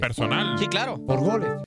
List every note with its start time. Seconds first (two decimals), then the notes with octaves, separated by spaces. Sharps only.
0.18 D3 A3 D4 F4 A4
1.10 C#3 G3 D4 G4 D5
1.26 A4
1.40 A4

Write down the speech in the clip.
Personal. Sí, claro. por goles.